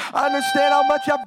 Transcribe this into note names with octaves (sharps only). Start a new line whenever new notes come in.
G5